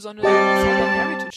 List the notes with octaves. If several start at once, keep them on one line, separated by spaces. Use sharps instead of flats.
G3 C4 G4 D5 D#5 A5